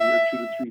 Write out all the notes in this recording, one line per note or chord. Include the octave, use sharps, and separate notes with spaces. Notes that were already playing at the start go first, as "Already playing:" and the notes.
Already playing: E5